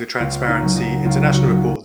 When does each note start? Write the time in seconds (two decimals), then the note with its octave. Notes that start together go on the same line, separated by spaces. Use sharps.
0.20 C#2 F4
0.48 D#4
0.62 C#3 F#3 A#3
0.76 D#4
1.05 C#2 F4
1.33 D#4 F#4
1.47 C#3 F#3 A#3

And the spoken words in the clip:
a Transparency International report